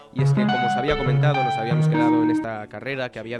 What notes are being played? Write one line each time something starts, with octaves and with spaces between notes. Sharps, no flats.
C#3
G#3
F#5
A4
C#3
G5
D#3
D#4